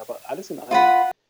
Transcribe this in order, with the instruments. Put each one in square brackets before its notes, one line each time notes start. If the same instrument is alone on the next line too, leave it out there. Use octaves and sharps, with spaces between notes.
[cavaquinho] F4 B4 F#5 B5